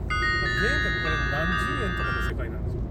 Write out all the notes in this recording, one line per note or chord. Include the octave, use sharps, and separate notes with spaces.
D#6 F#6 C7
A#6
A6
D#6 F#6 G#6
D6 G6
D#6 G6
D6 F6